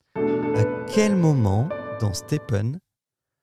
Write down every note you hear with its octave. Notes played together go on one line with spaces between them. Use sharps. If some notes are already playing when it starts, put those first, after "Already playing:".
E2 B2 A3 D4 A4
A4
B4
C5
D5